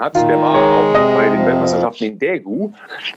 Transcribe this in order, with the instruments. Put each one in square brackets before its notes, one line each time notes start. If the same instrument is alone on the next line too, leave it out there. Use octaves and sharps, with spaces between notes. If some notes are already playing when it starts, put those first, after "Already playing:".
[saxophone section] D#3 [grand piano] F4
[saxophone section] G#3 [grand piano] C#5
[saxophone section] C3 [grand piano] D#5
[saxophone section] F2